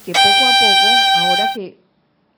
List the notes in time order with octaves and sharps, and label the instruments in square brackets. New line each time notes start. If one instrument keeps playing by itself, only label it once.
[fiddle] G5